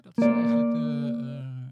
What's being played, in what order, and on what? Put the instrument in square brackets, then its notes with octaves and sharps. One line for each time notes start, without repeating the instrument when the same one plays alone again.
[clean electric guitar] A#3 D5